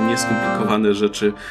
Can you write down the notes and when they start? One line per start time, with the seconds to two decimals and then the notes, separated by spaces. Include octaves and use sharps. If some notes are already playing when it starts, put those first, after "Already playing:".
Already playing: C4 C5
0.16 A#2
0.40 G3